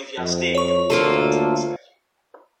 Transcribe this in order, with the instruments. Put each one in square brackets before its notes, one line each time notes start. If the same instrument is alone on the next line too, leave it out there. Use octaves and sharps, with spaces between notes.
[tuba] F2
[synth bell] C#5 C#6
[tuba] D2 [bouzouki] A#3 F4 A4